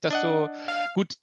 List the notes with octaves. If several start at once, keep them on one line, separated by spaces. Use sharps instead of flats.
D4 D#5 F#5
F5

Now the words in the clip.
das so, gut,